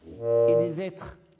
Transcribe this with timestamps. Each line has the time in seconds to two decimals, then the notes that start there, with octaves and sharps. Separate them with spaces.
0.03 E2
0.09 F#2
0.15 A#2